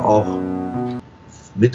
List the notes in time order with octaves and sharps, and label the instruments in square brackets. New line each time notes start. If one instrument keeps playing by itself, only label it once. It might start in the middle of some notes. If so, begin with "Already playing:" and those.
Already playing: [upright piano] B2
[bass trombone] F#2
[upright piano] B2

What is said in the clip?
auch mit